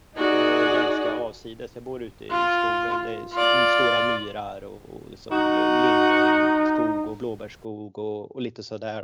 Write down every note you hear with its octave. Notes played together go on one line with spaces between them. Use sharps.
D#4 F#4 G#4 D5
F4
F4 D5
D#4 F#4